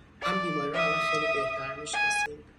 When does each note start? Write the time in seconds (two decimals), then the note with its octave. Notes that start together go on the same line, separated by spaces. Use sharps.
0.21 D5
0.73 E5 D#6
1.93 G#5